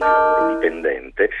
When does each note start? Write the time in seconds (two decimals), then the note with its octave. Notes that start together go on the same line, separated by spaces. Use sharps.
0.01 A#4 D#5 A5 D6 F6 G6
0.41 E4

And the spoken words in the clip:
di lavoro dipendente,